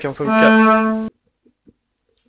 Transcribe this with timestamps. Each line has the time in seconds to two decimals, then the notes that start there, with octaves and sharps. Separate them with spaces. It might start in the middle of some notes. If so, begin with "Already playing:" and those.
0.27 A3